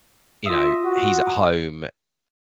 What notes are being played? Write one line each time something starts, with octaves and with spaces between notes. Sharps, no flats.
F4 E5 D#6
F#4